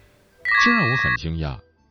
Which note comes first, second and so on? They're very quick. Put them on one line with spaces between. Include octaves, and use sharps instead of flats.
B6 A#6 D6 G#6 C#6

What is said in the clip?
这让我很惊讶。